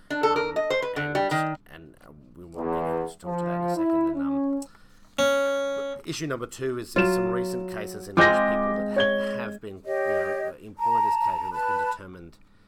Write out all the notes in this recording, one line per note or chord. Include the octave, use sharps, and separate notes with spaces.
D4
A4
A#4
D#5
C5
B4
D3
G3
D#3
E2
F3
E4
C#4
C#4
F#3 F4 E7
G#3 C4 F4 D6 G6 A#6
C#5 G#6 G7
G4 C#5 D#5
A5 A#5
B4 A5 B5 F#6